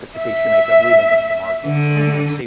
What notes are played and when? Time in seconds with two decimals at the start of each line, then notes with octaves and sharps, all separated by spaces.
0.17 E5
1.66 D3